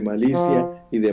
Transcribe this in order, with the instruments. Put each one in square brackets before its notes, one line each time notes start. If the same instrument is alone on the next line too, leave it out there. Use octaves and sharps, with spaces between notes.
[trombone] F3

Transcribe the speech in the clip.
malicia y de